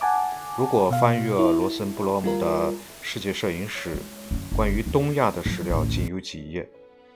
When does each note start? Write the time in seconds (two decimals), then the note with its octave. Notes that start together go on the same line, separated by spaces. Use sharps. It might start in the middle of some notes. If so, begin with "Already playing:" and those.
0.01 F#5 G#5 A5 D6
0.90 B2 F5
1.39 E4
2.24 G3 F4 A#4
3.94 G#3
4.31 F#2 D3
4.52 F#1
4.86 D#2 C4
5.46 F3 F#3
5.70 A1 D2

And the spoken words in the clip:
如果翻阅罗森布罗姆的《世界摄影史》，关于东亚的史料仅有几页，